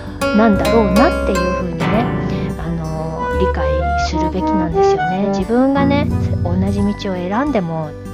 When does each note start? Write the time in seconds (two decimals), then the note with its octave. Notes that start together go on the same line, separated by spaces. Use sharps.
0.21 C#4
0.65 G#3
0.96 C#4
1.35 C5
1.80 F2 A#2 D3 D#3 F#3 G3
3.17 B4
3.58 C5
3.81 F5
4.12 D#4
4.38 D#4
4.74 G4
4.98 F#5
5.19 G3
5.76 F2 A#2